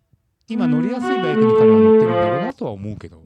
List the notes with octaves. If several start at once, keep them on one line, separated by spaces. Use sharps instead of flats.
B3
F#4
A3
F3